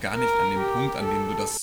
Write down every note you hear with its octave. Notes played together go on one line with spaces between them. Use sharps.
A#4
G4
A4